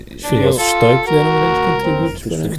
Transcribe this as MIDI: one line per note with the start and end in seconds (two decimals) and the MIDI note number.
0.24 0.50 62
0.58 1.01 65
0.58 1.06 69
1.07 1.78 66
1.07 2.13 70
1.84 2.07 60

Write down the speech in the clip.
Os filósofos eu... estoicos deram grandes contributos para.